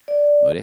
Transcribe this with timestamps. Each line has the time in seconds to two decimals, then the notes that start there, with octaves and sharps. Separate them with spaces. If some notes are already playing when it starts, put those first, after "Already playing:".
0.08 D5